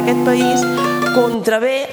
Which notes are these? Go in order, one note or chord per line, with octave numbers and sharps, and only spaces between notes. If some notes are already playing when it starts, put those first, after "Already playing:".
Already playing: D3 F3 B3 F4 G#4
F#5
F5
C#5
D5
D5
F5